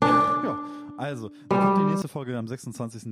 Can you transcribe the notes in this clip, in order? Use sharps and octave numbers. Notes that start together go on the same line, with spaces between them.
D4
G3